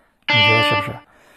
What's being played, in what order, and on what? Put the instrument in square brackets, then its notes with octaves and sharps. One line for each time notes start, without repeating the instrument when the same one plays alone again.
[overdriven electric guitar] D4